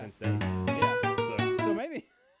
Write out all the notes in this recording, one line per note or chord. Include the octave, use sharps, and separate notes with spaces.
G#2
F#2
C#4
B4
G4
A#4
F#4
E4